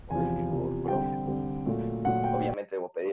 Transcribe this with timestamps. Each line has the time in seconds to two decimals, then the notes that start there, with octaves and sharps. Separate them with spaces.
0.11 E2 C3 F3 G#5
0.50 E2 C3 F3
0.88 D3 G3 C4 G5
1.27 D3 G3 C4
1.66 A#2 F#3 A3
2.05 A#2 F#3 A3 F#5
2.24 G5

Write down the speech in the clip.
competir por Colombia. Obviamente debo pedir.